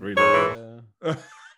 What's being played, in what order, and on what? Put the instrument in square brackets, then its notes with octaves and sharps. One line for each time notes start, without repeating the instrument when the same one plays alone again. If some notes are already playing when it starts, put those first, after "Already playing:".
[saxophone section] G#2 C#5
E3